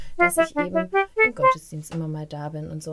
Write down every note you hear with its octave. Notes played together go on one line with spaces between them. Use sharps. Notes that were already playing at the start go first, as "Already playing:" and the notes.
F4
E4
D4
E4
G4
A4
C5